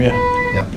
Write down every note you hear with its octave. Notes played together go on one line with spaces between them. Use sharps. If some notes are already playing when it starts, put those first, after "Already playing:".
B4